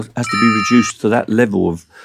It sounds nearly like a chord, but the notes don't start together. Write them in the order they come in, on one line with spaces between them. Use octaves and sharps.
E6 D7 A#6 D#6 A6